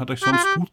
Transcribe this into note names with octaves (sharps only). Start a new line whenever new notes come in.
G4
F4
G4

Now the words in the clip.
hat euch sonst gut